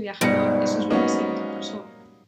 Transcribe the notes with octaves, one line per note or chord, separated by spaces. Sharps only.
G1 G#2 B2 G3 A#6 C#7
F#3 A#3 B3 C#4 D#4